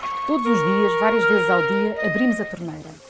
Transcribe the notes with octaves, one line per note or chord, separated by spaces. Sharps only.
C#6
A#4
F6
D#5